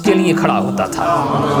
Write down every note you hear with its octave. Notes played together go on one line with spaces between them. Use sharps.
G3 E4 F4 C6